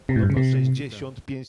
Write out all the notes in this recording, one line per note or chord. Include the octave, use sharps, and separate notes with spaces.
C3
A2
G2
C#3
C3